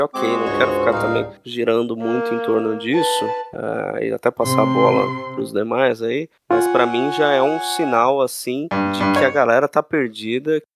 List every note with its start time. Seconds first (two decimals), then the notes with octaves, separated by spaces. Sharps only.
0.14 G#3 C4 F#4 D6
0.46 C#2 G2 C5 C#5 C#6
0.92 A2 G3 D#4 F5
2.02 A#3
2.94 B4 A5
4.43 C3 C6
6.51 F4 C#5 F#5 G#5
8.71 G2
9.00 G2
9.16 C#5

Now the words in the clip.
E ok, não quero ficar também girando muito em torno disso. ah, e até passar a bola pros demais aí. Mas pra mim já é um sinal, assim, de que a galera tá perdida.